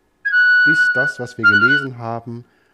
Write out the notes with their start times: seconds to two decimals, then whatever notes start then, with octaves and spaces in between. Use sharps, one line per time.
0.25 G#6
0.31 F#6
1.43 F6
1.51 F#6
1.60 F6
1.68 F#6